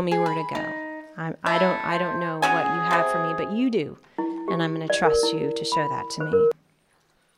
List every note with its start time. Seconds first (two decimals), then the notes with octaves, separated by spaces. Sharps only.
0.11 G#4
0.26 B5
0.55 D#4
1.46 A3 E4
1.90 C5
2.42 C#4 F#4 G#4 G#5
2.91 C3 F#3
4.18 E4
4.48 G4
4.90 D5
5.04 A#4
5.23 E4
5.72 B5
6.20 C5
6.33 A#4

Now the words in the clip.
me where to go. I, I, don't, I don't know what you have for me, but you do, and I'm going to trust you to show that to me.